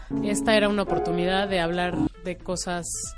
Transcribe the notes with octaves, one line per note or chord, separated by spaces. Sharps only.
C#3 A3
F4 G#4 F5 F#5
D#2 C#3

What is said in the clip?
esta era una oportunidad de hablar de cosas,